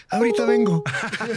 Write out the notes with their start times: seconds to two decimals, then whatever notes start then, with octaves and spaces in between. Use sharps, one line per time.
0.12 F#5
0.21 A#4
0.30 G#4
0.39 C#5
0.48 G#4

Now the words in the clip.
Ahorita vengo.